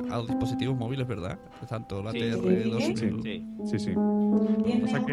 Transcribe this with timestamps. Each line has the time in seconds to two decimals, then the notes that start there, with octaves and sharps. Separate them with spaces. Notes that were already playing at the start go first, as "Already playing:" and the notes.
Already playing: B3
0.29 C4
2.12 A#3
2.49 A3
3.59 G#3
3.96 G#3
4.32 A3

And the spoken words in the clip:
a los dispositivos móviles, ¿verdad? Tanto la Sí. TR2000. Sí. Sí. Sí, sí. Tiene un que-